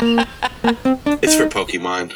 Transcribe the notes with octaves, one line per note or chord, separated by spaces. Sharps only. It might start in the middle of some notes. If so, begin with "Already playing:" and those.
A#3
A#3
C4
D4
D#4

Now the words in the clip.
it's for Pokemon.